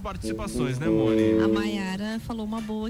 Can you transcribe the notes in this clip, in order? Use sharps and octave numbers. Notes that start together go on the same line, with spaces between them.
A2
B2
A2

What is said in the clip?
participações, né, Mone? A Mayara falou uma boa